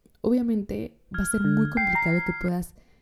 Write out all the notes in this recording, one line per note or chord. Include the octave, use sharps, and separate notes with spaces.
F6 G#6
D3
G5 C7
A#5